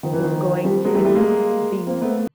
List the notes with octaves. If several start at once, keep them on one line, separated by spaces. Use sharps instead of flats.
D#3 F3
E3
D#3 F3
F3 G3
F#3 G#3
G3 A3
G3 A3
G#3 A#3
A#3 C4
A3 B3